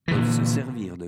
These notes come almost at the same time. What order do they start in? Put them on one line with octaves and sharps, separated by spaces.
E3 D3 A#2